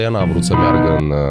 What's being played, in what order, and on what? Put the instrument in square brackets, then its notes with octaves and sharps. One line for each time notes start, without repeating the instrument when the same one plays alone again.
[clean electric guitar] B1 F3
[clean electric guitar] B2 E3 B5 [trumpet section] B3 D#4